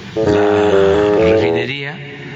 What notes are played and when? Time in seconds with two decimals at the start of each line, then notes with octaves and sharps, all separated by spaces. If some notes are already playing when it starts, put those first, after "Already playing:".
0.16 A2
0.26 G#2
0.72 G2
0.94 G#2
1.17 A2
1.40 E2